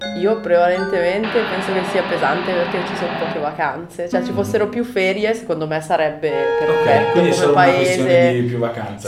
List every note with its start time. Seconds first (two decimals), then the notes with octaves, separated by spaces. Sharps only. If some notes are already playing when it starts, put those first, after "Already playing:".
0.01 G#3 C#5 F5 F#6
0.75 G4 C#5 A5 D6 F#6 G6
1.24 E2 G3
4.12 B3
6.29 A#4 G#5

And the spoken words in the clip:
Io prevalentemente penso che sia pesante perché ci sono poche vacanze, cioè ci Mhm. fossero più ferie, secondo me sarebbe perfetto Ok, quindi è come paese. di più vacanza.